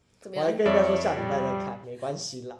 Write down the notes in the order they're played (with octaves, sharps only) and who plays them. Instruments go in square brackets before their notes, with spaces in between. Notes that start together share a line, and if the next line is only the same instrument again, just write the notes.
[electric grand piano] F2 D5 E5 [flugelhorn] C#5
[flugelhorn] G3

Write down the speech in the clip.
我还跟？人家说下礼拜再看，没关系啦。